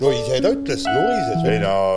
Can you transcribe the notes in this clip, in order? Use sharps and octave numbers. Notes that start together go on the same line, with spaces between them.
A4 D5
C#4
E5 F#5
E3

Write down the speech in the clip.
no ise ta ütles, nurises. ei no